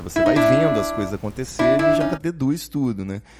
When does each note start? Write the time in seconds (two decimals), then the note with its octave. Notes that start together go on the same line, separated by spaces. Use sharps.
0.16 E4
0.26 D#4
0.36 D4 E4
1.59 D4 E4
1.79 D4 E4
2.00 C#4 D#4